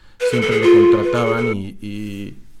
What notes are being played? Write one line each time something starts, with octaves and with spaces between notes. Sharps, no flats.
B4
A4
A4
G#4
F4
B4
A4
G#4
A4